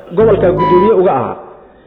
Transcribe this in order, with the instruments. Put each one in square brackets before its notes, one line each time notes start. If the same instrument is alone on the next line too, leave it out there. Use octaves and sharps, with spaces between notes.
[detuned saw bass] G#1
[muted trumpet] B5